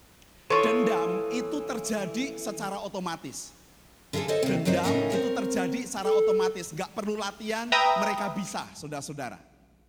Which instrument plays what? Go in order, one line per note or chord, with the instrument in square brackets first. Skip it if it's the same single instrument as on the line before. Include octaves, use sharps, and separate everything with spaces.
[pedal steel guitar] E3 [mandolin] F4 C#5 [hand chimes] A4
[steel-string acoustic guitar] D3 B3 F4 G#4 A4
A4 C5 C#5 D#5
D#2 C3
F#2 F#3 C4 D#4 C5
A2 C#3 C#4 D#4 A#4 G#5
C4 A#4 C#5
[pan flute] A4
[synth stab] B4 E5 G5 A#5 D#6